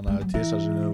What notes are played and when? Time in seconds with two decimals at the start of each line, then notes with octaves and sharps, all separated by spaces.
0.07 G#3
0.21 F#3
0.34 E3 E4 E5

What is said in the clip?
hann hafi tísa sinu